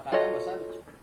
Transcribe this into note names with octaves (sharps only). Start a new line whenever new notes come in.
F4 F#4 A4 C#5 D#5